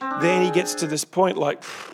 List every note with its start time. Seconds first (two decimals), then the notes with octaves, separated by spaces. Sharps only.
0.01 C4
0.11 D4
0.20 G#4